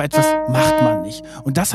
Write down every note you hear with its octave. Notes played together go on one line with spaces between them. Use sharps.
D#4
D#4